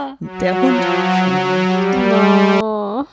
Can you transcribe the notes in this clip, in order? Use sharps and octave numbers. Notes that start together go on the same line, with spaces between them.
F#3
F3
F#3
G3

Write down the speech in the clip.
der Hund schnarcht. No.